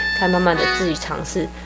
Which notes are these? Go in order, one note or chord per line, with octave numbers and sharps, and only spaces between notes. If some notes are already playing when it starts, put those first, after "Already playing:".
Already playing: A5
B3 F#4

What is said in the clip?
开始慢慢的自己尝试。